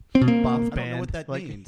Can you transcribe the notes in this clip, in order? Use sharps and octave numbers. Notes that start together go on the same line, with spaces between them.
C4
B2
A#3